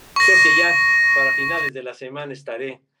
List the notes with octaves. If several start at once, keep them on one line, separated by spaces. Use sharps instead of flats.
C#6 A#6